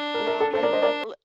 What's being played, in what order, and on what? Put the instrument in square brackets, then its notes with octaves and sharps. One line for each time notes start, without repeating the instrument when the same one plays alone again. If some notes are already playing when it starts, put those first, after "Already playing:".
Already playing: [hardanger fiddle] D4
[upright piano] A#4
A#4
A4
[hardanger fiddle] D4 [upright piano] A4 C5
[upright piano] A#4 D5
C5 D#5
A#4 D5